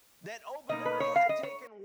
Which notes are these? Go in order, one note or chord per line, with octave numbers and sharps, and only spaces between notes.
B2 A#3 D#4 D#5
B4
C#5
F5
D#5
C#5